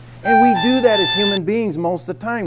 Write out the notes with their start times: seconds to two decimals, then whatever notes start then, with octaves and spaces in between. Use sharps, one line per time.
0.25 G5
0.56 A5
0.87 A5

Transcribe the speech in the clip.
And we do that as human beings most of the time.